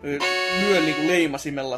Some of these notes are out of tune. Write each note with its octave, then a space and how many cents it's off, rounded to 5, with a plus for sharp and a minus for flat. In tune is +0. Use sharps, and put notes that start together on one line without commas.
F#4 -15 C#5 +0